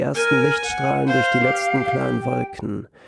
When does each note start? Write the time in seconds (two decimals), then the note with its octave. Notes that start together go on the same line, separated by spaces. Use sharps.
0.15 A#4 G#5
0.64 F#5
1.07 C5 F5
1.44 G4
2.21 G5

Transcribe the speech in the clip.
ersten Lichtstrahlen durch die letzten kleinen Wolken.